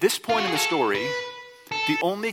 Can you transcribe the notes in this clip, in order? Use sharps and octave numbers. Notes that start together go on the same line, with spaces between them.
F4
F#4
G#4
A4
B4
A4